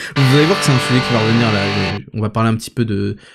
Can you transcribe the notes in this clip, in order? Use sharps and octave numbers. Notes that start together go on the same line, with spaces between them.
G2 D3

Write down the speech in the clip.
vous allez voir que c'est un sujet qui va revenir là. On va parler un petit peu de